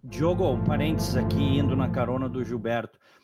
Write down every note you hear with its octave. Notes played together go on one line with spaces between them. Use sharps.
G1 F#2 A2 E3 F3 A3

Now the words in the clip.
Diogo, um parênteses aqui, indo na carona do Gilberto.